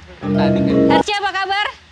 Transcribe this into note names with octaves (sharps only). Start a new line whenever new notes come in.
F2 C3 G3 D4 A#4
D#2 B2 E4 F4 D#5 E5
A3 C#4
C#4 E4 G#4 A#4 C5 D#5
B4 C5 D5 G#5 A#5 F#6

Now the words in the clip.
dari tadi kayaknya Herci apa kabar?